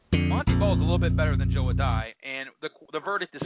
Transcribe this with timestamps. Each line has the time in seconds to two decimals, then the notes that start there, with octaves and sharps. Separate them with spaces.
0.12 F2 D3
0.47 A#1 F2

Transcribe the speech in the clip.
Montee Ball is a little bit better than Joe Addai, and the the verdict is